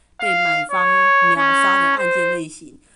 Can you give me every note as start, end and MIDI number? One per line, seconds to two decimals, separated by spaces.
0.20 0.61 77
0.71 1.31 73
1.36 1.94 61
1.98 2.37 72